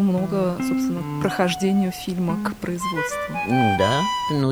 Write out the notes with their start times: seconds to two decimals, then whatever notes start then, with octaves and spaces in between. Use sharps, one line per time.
0.18 E3
0.60 C4
0.97 D3
1.28 F#5
2.29 G#3
2.81 C6
2.95 B4
3.10 D5
3.34 G#5
3.50 G5
3.79 B5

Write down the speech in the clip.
много, собственно, прохождению фильма к производству. Ну да, но